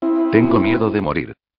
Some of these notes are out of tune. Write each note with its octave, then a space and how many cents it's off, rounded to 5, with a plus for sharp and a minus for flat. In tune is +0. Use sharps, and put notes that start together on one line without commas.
C4 +15 E4 +0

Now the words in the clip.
Tengo miedo de morir.